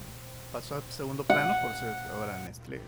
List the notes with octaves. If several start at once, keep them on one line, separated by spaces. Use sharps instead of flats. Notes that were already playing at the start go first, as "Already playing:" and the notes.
F#5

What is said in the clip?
pasó a segundo plano por ser ahora Nestlé.